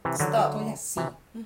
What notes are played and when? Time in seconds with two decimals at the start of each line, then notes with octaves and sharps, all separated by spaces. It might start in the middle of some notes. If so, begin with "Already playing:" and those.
0.05 C3 E3
0.20 D3 F#3
0.97 C3 E3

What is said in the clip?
¿por qué Stop. estoy así?